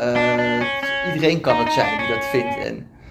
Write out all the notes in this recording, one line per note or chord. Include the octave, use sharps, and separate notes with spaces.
D4
D4
C#4
C#4
D#4
D#4
D4
C#4